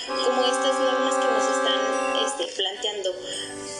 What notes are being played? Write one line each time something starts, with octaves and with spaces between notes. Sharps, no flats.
C4 C#4 G4 C5 C#5